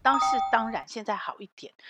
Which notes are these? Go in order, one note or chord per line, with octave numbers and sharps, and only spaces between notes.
A#5
D#6
G5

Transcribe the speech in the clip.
但是当然现在好一点，